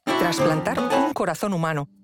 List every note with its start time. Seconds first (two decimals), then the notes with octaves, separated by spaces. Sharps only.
0.07 C4 D4 E4 F#4 E5
0.38 D3 C4 D#4
0.54 F2
0.77 B3 C#4
0.90 C4 E4 C#5 F#5 G#5 A5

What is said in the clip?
trasplantar un corazón humano